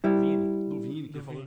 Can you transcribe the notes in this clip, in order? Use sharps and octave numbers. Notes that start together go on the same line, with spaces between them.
G3 E4